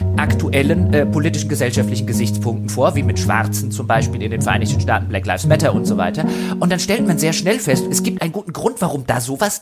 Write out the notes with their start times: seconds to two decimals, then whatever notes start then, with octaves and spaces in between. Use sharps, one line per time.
0.01 F#2
0.14 G#2
0.27 F#2 A#2
0.65 G#2
0.77 F#2
0.90 G#2
1.01 G#2
1.76 G#2
2.14 G#2
2.95 G#2
3.01 F#2
3.14 F#2
3.25 G#2
3.95 C#3
4.00 F#2 A#2
4.37 G#2 C#3
4.50 F#2 A#2
4.62 G#2
4.69 C#3
4.74 F#2 A#2
5.44 D#3
5.50 G#2 C#3
5.74 F#3 A#3
5.87 G#3 C#4
6.24 F#3 A#3
6.99 G#3 C#4
7.73 F#3 A#3